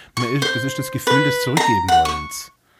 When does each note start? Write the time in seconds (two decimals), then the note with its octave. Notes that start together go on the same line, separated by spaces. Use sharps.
0.17 C#6
0.42 C5
1.07 B4
1.57 A#5
1.88 F#5
2.05 C#6